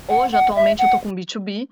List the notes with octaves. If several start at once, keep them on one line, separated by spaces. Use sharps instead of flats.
F#5
F#5
E5
F#5